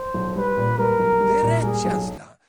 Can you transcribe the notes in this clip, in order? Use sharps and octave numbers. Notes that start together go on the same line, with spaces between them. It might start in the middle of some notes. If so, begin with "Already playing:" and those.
Already playing: C5
B1
G3 B4
A#2
G3 A#4
B1
G3
A#2
G3 G#4
B1